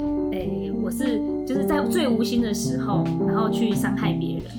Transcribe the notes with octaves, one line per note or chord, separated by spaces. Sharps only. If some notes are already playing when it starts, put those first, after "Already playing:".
Already playing: D4
F#4
G3
A#3
D4
F#4
G3
A#3
G3
A#3
C3
E3
G3
A#3
C3
E3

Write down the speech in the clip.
诶，我是就是在最无心的时候，然后去伤害别人。